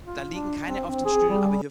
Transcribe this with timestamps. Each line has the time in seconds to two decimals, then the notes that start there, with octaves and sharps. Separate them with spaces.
0.05 F4
0.27 D4
0.67 C4
0.88 C4
1.05 G#4
1.30 G3